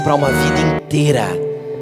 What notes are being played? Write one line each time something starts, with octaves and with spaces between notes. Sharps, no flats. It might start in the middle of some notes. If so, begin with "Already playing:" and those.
Already playing: G5
D#2 D#3 F#3 A#3 F#5